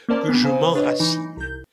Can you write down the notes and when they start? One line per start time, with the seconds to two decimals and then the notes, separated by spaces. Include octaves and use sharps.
0.09 A#3 C#4 A#4 C5 D5 A5
0.28 E3 B3 D4
0.44 C#3 C5 G#5 D#6
0.75 D4 B4 C#5 D#5
1.00 E3 D#4
1.37 C2 G6